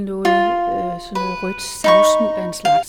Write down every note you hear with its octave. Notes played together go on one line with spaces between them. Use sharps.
F4
B4
D#4 B5 C#6
F5